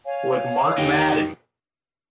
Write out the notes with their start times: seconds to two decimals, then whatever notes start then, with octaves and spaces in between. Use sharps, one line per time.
0.05 C#5 F5 G#5
0.78 D#4 G4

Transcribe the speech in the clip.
with Mark Madden.